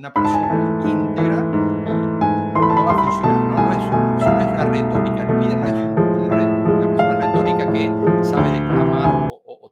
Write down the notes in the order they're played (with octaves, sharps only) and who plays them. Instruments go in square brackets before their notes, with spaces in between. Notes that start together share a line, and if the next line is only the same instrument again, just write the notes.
[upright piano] G#2 B5
A5
G#5
A5
E3 A3
G#2
E3 A3
G#2
E3 A3
G#2 G#5
E3 C6
A3 B5
A5
B5
C2 C6
B5
C6
B2 A3 A5
C2 G#5
B2 A3 G#5
E5
C2 F5
B2 A3
C2
B2 A3
A2
F3 G#3
A2 E5
F3 G#3
A2 F5
A5
F3 G#3
A5
A2
F3 G#3
D2
C3 E3
D2 G#5